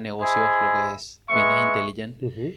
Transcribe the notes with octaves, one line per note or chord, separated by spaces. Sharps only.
E4 G#4 C5 D#5
G#3 B3 E5 C#6